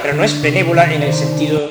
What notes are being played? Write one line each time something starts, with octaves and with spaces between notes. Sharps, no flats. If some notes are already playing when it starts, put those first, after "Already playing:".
Already playing: D5
D3
C3
D#3
D5
D#3 C5
D4